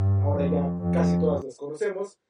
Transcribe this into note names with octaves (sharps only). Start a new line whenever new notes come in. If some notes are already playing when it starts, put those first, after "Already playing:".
Already playing: G2
F2
F2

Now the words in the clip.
ahora ya casi todas las conocemos.